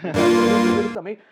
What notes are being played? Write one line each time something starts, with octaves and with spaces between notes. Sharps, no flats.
G2 A#3 F4